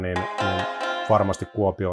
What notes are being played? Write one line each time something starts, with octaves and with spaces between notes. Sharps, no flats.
G#3
C4 F4
G#3
C4 F4